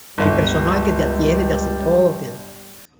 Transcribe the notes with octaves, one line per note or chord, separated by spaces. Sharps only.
G1 C#2 G3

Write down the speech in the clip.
hay personal que te atiende, te hace todo, te,